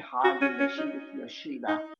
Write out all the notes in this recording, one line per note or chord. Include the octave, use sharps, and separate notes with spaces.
F#4
C#4
C#4
D#4
D#4